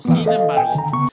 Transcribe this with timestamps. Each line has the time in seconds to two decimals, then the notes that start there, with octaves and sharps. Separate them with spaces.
0.05 E3 A#3 B3
0.26 A4 D#5 F5
0.57 G5 G#5
0.75 D3 A#5
0.93 C#3 B3 C#6